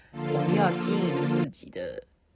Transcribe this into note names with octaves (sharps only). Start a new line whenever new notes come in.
D3 F3 A#3 F4 A4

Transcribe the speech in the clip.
我们要经营自己的